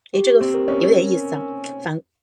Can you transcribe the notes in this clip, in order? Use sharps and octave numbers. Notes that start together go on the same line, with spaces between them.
G4
C4
A#4
C#4